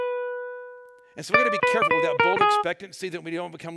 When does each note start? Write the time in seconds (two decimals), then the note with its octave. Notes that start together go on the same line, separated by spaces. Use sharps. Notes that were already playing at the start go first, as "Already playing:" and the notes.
Already playing: B4
1.34 D5
1.63 B4
1.82 D5
1.91 B4
2.20 A#4
2.36 A#4
2.41 G#4